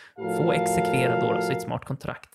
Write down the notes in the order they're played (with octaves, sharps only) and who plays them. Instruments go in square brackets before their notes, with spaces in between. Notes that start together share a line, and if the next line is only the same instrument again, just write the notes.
[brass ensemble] A2 F3 F#4 A4 A#4 F5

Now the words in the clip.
få exekvera då, då sitt smart kontrakt.